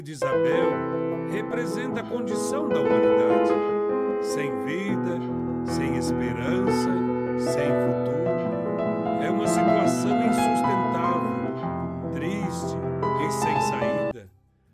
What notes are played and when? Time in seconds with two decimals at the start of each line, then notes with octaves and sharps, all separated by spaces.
0.22 C5
0.32 E3 B4
0.52 C4 A4
0.62 A4
0.72 C3 B4
0.92 E3
1.12 E3
1.31 C4
1.51 E3
1.71 G#3
1.91 A2
2.11 B3
2.30 G#3
2.50 G#3
2.70 A2 B4
2.85 A4
2.90 A2 B4
3.03 B4
3.10 G#3 A4
3.30 G#3 F4
3.50 G#3 G#4
3.69 G#3
3.89 C4
4.09 C4
4.30 C4
4.49 C4
4.69 C4
4.88 B2
5.09 B2
5.28 E2
5.47 E2
5.68 E2
5.88 B2
6.07 B2
6.27 B2
6.47 B2
6.67 B2 A4
6.87 B2
7.07 B3
7.27 B3
7.46 B2 E5
7.58 D5
7.66 B2 E5
7.86 B2
8.06 B3
8.26 F3 E5
8.45 A2
8.52 D5
8.65 G#3
8.79 E5
8.85 A2
9.05 A2 F5
9.25 G#3
9.45 F3 E5
9.56 F5
9.65 A2 E5
9.84 B2 E5
10.04 B2
10.11 F5
10.24 A3 F5
10.38 G#5
10.44 A3
10.64 B2 B5
10.84 A3
11.04 C4 C6
11.24 A3
11.44 C3
11.63 F2
11.84 F2
12.03 E3
12.23 F2
12.43 F2
12.62 C3
12.83 C3
13.02 G#3 B5
13.22 G#3
13.42 A2 A5
13.49 G#5
13.56 A5
13.62 G#3
13.81 A2 D5